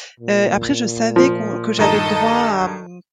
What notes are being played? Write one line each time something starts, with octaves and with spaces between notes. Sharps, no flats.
A#2
F3
G2 D#3 A4 D#5 A#5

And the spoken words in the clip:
Après je savais que j'avais le droit à